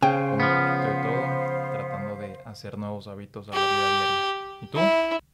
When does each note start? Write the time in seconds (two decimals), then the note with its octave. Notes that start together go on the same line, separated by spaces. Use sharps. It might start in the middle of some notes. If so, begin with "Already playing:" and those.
0.02 C#3 C5 F5 G5
0.40 F3 B3
3.53 G4
4.75 E4